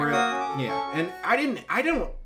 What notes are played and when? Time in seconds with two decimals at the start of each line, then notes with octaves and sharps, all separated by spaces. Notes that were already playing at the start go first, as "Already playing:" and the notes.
Already playing: A#3
0.12 F#4 D#6
0.31 C#4
0.40 D6
0.49 A4
0.68 C#4 C#6
0.87 F#4
1.05 F#4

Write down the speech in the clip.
Where, yeah, and I didn't. I don't.